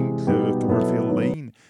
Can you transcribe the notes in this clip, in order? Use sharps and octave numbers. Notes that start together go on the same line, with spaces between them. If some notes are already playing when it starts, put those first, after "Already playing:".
Already playing: C3 E3 G#3
B2 G3 B3 D#4 G4
B2 F#3 B3 E4 A4
G#2 D#3 F#3 B3